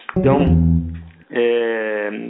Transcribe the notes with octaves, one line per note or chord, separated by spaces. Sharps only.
F#3
C3
G3
F3
E2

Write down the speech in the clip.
Então, é,